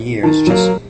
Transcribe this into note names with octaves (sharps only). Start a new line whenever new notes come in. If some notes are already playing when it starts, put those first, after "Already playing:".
D#3 A5
F#3 A#3